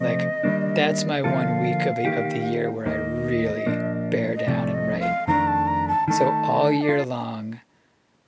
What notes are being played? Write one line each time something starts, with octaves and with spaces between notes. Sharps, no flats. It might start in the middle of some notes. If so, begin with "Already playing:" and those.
Already playing: C3 F3 A3 C4 D#5
D#3 G3 A#3 D4
D3 F3 A#3 F4 A4 F5
D#3 A#3 D#4 G4
D#2 D#3 A#3 D#5
A#2 F3 A#3 D4
D#5
C2 C3 F3 A3 D5
D#5
F5
F2 D#3 A3 D4 A#5
A5
A#5
A5
D#3 A3 D#4 A5
D5
F4